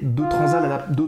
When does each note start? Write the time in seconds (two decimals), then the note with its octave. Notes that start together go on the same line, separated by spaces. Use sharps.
0.21 F4